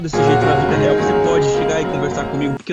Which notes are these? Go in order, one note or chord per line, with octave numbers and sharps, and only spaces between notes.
A#2 F#3 A#3 G#4
F#4
D#2 C#3 F#3 A#3 F#4
G#2 D#3 G#3
F#2 D#3 F#3 A#3 G#4
C#2 C#3 G#3
C#2 C#3 A#3
F#2 F#3 A#3
G#2 F#3 A#3
C#3 A#3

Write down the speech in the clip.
desse jeito na vida real. Você pode chegar e conversar comigo, porque